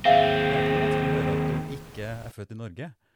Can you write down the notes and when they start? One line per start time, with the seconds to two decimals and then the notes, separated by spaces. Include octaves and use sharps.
0.05 D#2 C4 G#4 E5 F5